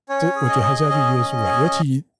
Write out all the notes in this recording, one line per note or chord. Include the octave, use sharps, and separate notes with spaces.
C#4 C#5
G#4
D#5
G#4
C#4 D#5
C#4
G#4